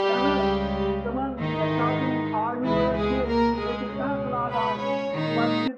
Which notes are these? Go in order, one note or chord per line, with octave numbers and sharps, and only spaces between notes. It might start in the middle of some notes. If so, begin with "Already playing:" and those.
Already playing: G3 G4
C#2 C#3 G#3
G#2 D#3 E3 G#3 D#4
C#2 B2 E3 G#3 E4
G#3 G#4
A#3 A#4
G#3 G#4
C#2 B2 G#3 C#4
B3 B4
C#4 C#5
A#2 D#3 G#3 D#4